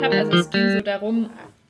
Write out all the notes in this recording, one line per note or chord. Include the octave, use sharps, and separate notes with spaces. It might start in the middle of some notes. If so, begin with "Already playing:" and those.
Already playing: D#2 D#3 A#3 F4 A#4
G3
F3
G3